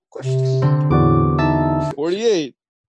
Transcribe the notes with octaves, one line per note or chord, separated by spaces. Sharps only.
C3
D3 C4
E2 A2 F#4 D5 D6
D#4 E5 A5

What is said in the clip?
Question. 48.